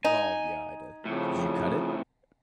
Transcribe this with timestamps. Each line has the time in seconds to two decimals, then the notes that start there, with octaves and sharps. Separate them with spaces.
0.05 D#4 G#5
1.05 F2 A2 C#3 F3